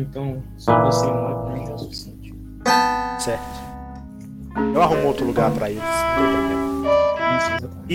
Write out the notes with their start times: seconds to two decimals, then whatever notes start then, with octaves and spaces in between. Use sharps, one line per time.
0.68 A#2 E3 B4
2.66 B3 G5 A5
4.56 A3 C#4 D4 G#4
4.91 F#4 G#4 B4 C#5 D#5 C6
5.18 C#4
5.37 D3 D#3 A3 A#3 E4 B4
5.79 E4
6.16 C#4 G4
6.84 D5 D#5 B5
7.18 E4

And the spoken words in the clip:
então só você indo lá pra mim já é o suficiente. Certo. Eu arrumo outro lugar pra eles, não tem problema. Isso, exatamente.